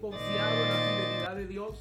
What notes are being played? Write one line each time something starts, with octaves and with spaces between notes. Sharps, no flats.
A#2 D#3 C5 D5 D#5 A6